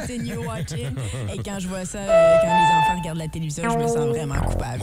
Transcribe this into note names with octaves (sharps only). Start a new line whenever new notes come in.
E5
A5
A#3
F1